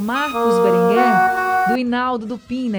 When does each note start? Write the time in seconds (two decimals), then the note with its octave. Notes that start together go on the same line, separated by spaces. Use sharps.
0.15 D#6
0.34 A#3
0.96 F#4
1.36 F#4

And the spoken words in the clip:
Marcos Berenguer, do Inaldo do Pina.